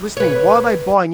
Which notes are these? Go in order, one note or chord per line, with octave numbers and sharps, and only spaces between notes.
B4 C#5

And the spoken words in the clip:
listening? Why are they buying